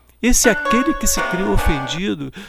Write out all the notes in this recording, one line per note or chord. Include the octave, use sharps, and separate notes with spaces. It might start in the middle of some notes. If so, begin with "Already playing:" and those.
D4
C#5
C3 F#3 A#3 B3
D#3 B3 C#4 D4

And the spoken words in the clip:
esse aquele que se crê ofendido,